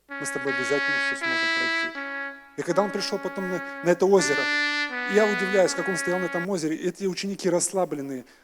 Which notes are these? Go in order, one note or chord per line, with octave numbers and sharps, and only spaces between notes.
C#4
C#4
E4
C#4
C#4
D4
B3
C#4